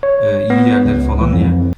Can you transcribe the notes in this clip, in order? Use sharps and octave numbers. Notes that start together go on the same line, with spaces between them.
C#5
B3
C#2
E3
F2